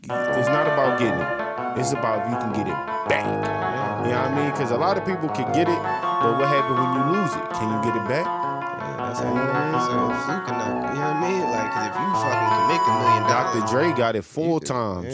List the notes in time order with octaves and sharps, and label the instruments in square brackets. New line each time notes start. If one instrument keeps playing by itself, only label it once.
[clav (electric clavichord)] B2 [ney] D5
[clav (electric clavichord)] C#2
F4
A3
B2
C#2
F4
A3
[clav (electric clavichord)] B2 [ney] F#5
[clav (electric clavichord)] C#2 [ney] F5
[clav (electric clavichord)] F4 [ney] D5
[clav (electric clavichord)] A3 [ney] F5
[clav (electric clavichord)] B2 [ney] G#5
[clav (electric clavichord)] C#2 [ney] G#5
[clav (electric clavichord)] F4 [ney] B5
[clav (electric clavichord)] A3 [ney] B5
[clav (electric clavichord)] G#2 [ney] G#5
[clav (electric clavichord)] G#1
A3
F#3
G#2
G#1
A3
F#3
G#2
G#1
A3
F#3
[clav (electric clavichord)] G#2 [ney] F#5
[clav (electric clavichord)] G#1 [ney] F5
[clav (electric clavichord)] A3 [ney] B5
[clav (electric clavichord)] F#3 [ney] A5
[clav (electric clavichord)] F3 [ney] C#6
[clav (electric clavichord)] C#3
F4
A3
F3
C#3
F4
A3
[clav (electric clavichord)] F3 [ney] B5 C#6
[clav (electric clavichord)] C#3
F4
A3
F3
C#3
F4
A3
[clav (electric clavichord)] B2 [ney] C#6
[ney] A5
[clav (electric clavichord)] B1
[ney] B5
[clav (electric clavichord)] C#4
[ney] A5
[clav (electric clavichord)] F#3
[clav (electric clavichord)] B2 [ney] C#6
[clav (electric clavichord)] B1
[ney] C#6
B5
[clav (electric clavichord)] C#4
F#3
[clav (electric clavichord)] B2 [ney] A5
[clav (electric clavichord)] B1
[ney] A5
G#5
[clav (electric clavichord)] C#4
[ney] A5
[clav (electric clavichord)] F#3 [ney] G#5
[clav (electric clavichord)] B2 [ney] A5 B5
[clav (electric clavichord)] B1
C#4
F#3
[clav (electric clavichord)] F#3 [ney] B5
[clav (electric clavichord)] A2
[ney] A5
[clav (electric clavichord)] F4
[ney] B5
[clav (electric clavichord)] A3
F#3
A2
F4
A3
[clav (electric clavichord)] F#3 [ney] C#6
[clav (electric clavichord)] A2 [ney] B5
[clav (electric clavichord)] F4 [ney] B5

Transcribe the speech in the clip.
It's not about getting it. It's about if you can get it back. Yeah. You know what I mean? Because a lot of people could get it, but what happened when you lose it? Can you get it back? Yeah, that's how You you know know, what if it's a, fluke or not. You know what I mean? Like, cause if you fucking can make a million dollars, Dr. Dre got it four you could- times.